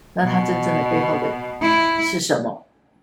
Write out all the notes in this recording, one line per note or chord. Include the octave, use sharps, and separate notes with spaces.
B2
E4